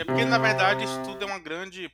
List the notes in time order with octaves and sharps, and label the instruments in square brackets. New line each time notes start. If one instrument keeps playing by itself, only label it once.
[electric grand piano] C3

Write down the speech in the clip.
É porque, na verdade, isso tudo é uma grande.